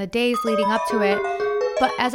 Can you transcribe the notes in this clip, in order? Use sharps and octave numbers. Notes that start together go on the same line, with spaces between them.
D#6
D5
B5
E5
G#4
G4
F5
G#4
B4
D#5
C#6